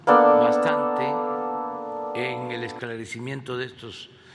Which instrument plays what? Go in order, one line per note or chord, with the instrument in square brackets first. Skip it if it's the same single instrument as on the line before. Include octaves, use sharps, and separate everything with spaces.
[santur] A#3 B3 D4 A4